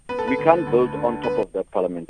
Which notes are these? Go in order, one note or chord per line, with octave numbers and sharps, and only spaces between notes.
B3 B4
A4
B4
D2
D2
D3
B3 B4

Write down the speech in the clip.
we can't build on top of that parliament.